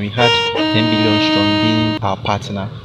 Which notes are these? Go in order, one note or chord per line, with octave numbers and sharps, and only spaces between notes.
A#4
D#4